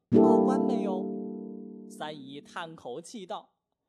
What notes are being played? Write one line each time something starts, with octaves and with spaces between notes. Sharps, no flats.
G3 A#3 D4 E4 G4 A4